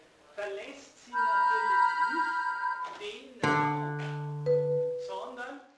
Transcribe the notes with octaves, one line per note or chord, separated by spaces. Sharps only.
A#5 B5 F6 G6
D3
B4